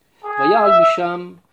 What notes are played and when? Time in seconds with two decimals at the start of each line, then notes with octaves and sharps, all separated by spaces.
0.23 G#4
0.60 E5